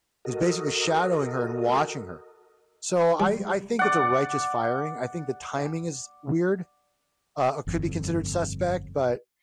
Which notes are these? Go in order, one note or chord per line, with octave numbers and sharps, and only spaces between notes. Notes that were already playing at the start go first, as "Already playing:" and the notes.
F#4 A4 A#4 D#5
G3
D5 F#5
G1 F2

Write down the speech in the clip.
is basically shadowing her and watching her. So I, I think it's a righteous firing. I think the timing is weird. Uh, could be considered suspect, but